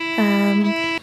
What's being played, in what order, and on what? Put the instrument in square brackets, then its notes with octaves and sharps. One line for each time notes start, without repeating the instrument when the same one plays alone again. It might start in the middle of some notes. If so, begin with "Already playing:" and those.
Already playing: [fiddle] E4
E4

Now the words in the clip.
Um,